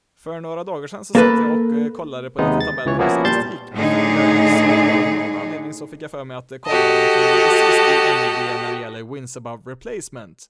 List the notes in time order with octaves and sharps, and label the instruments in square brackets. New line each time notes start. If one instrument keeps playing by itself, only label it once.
[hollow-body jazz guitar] A#3 A4 B4
[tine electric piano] D#2 C3 G#3 B3 D#4
A6
C#2 E3 C#5
F3 A#3 B3 C#4 E4 F#4
A#2 G3 A5 C6 G6 A6
[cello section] A2 D3 D#4 G#4
[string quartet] F#4 G4 A4 D#5 A5